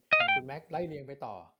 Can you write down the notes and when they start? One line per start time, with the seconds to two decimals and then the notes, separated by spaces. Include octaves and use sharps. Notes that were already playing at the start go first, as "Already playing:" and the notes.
0.13 D#5
0.20 F5
0.28 G5